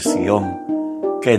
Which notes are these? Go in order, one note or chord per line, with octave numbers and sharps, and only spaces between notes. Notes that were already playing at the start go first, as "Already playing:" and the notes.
B3 D4 D#4 A#4 E5 A5
D4 F4
G5
D#4
F4 G4 D5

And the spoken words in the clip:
Sión, que